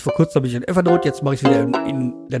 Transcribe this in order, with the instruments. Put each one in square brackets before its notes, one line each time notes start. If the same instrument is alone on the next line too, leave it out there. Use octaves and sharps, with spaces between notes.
[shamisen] D5
[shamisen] F4 [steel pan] G4 C5 F#5
[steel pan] C#4 A#4 [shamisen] G#4 C5 F5
[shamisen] E3 E5 A#5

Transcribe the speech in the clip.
vor kurzem habe ich in Evernote, jetzt mache ich wieder in, in der